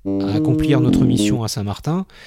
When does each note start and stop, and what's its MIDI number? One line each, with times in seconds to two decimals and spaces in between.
0.05 0.32 43
0.34 0.86 51
0.87 1.15 29
1.19 1.34 44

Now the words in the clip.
accomplir notre mission à Saint-Martin,